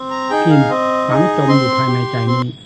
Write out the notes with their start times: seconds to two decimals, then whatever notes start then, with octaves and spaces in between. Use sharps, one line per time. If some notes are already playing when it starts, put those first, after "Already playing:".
Already playing: C4
0.10 A#5
0.30 D#4 G#4 G5
0.50 F5
0.70 C4 D#5
1.09 D#4 G#4
1.48 C4 C6
1.88 G4
2.27 C4 C6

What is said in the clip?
ที่ฝังจมอยู่ภายในใจนี้